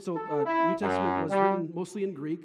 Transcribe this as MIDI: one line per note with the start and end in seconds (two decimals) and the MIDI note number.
0.15 0.42 69
0.46 0.73 64
0.82 1.23 42
1.29 1.57 55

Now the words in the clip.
So, uh, New Testament was written mostly in Greek.